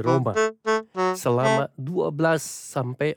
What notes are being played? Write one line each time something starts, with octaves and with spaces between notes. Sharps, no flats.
E3
A3
A3
F#3
A3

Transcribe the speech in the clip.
Roma selama 12 sampai